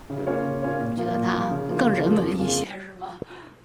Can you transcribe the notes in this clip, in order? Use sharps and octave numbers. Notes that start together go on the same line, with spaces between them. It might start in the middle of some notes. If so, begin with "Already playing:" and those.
C#3
A#3 C#4 F4 C#5
C#3
A#3 C#4 F4 C#5
A#2
F3 A#3 F4
A#2
F3 A#3 F4
C#3
F3 A#3 F4
C#3
F3 A#3 F4
F2
C#3 A#3 F4 G#4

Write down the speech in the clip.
嗯，我觉得他更人文一些是吗？